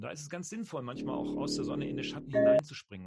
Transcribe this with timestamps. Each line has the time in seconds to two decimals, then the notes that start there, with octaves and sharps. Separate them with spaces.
0.95 D1
2.33 C#2 F4 G4 D#5